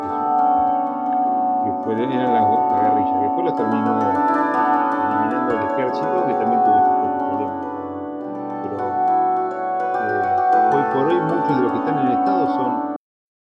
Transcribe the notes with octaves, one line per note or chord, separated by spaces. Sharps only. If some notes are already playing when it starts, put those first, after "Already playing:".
Already playing: D3 A3 G4 A4
B3
C#4
C#4
B3
C#4
A2 F#3 A3
D4
E4
F#4
A4
C#4
B3
B3
D4
C#4
D3 F#3 A3 E4
C#4
B4
A4
D4
E4
D4
B3
C#4
D4
E4
E4
C#5
C#5
C#3 F#3 A3 C#5
B4
G4
F#4
F#4
D4
C#4
D4
C#4
D4
E4
B4
B2 G3 G4
A4
A4
G4
F#4
E4
F#4
C#5
B4
G4
F#4
F#4
G4
A2 F#3 A3 B4
A4
G4
C#4
D4
C#4
B3
C#4
B3
C#4
D4
E4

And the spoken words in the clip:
qué sé yo, que eran la, guerrilla, que después los terminó eh, eliminando el ejército, que también tuvo sus propios problemas, pero eh, hoy por hoy muchos de los que están en el Estado son